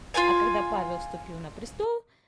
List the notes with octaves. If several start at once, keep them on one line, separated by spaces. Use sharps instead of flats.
F4 C#5 F5 G#5